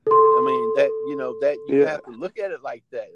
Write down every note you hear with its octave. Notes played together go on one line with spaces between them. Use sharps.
A4 C6